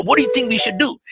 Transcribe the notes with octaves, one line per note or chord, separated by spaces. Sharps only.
A4 B4
D5 F#5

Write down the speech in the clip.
What do you think we should do?